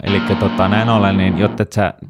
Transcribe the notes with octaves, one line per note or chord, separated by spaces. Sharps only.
B1 A#2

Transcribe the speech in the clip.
Eli tota, näin ollen, niin jotta sä